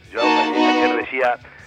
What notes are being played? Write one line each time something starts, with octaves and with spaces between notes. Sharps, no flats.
A#3 D#4 F#4 A5
B3 D#4 F#4